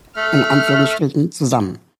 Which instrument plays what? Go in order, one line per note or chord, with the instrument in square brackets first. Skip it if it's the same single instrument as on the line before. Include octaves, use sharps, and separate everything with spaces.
[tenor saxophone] A3 [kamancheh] F6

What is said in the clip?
in Anführungsstrichen zusammen?